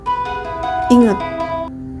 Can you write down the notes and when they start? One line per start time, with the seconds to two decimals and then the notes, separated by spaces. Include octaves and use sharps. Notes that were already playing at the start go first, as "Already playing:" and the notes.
0.06 B4 B5
0.25 G#4 F#5
0.45 E4
0.63 E4 F#5
0.82 B4
1.01 G#4
1.20 E4
1.40 E4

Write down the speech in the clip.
ingat